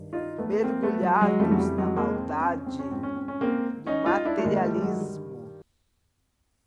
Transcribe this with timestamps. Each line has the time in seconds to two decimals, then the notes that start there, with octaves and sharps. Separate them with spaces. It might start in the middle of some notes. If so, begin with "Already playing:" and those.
Already playing: G2 D#3
0.13 D#4 F4
0.38 A3 B3
0.64 A#3 C4
0.83 A3 B3
1.02 F#3
1.21 F#3 G#3
1.40 F2 C#3 E3 G3 A3
1.51 F#3
1.59 G3
1.78 F#3 G#3
1.96 G#3 A#3
2.16 C4
2.29 C#4
2.40 C4
2.53 C#4
2.66 C4
2.79 C#4
2.91 G#2 F3 C4
3.03 C#4
3.16 C4
3.28 C#4
3.41 A#3 C4
3.87 C#4 D#4
4.06 D#4 F4
4.25 D4 E4
4.38 A3
4.44 G2 D#3 G#3 A#3
4.63 G3 A3
4.74 G3
4.82 F#3 G#3
5.01 G3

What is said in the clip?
mergulhados na maldade, no materialismo,